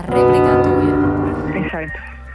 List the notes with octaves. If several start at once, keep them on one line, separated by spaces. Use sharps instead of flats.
F#1 B2 B3
D3
F#1
G2
D3
G1
D#2
D#2